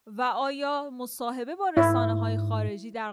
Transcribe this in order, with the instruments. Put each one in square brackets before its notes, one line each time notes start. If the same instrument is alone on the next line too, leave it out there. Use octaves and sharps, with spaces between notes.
[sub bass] G#2 [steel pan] E4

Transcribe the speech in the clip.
و آیا مصاحبه با رسانه های خارجی در